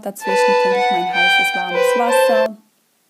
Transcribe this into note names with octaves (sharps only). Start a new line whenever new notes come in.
B4 A5
F#5
G5
B4 C5
C5 A5